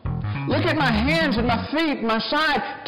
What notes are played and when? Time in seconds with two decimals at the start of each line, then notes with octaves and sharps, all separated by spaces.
0.05 E1
0.23 G#2
0.35 C#3
0.52 G#2
0.65 A#2
0.80 D#3
0.94 D2
1.08 E3
1.21 F#3
1.37 A1
1.51 F#2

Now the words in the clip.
Look at my hands and my feet, my side.